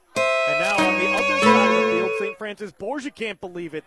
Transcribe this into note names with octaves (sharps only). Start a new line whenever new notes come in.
C5 E5 D#7
G2 D#4 C#5
A#2 A3 A4 B4